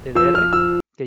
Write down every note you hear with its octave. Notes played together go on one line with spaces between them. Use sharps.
F3 E6
F3 F6
F3 E6